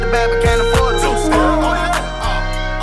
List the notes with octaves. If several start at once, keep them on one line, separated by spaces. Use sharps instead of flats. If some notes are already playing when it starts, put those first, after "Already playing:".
Already playing: F#4 A#4
B1 A#2 F#3 B3
F4 G#4
D#4
F2 F3 A#3 F4
D#4 F#4